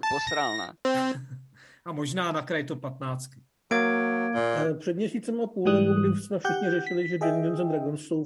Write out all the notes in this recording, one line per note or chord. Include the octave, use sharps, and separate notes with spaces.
A5
A#6
C4
F#3 A#3 A#4 F5 D6 G#6 D7
A#2
G#2 E3 G3 D#6 F#6
G4 F#5 G6
B6
G#4 D#5 E5 G5